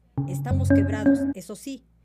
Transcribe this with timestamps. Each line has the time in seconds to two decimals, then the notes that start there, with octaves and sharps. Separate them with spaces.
0.18 C#3
0.51 F#2
0.70 C#4
1.06 C#4